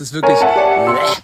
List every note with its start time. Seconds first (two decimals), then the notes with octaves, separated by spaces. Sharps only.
0.23 A#4 C#5 G#5
0.41 E5 F#5 A5
0.56 G4 D5 C#7
0.87 C6 E6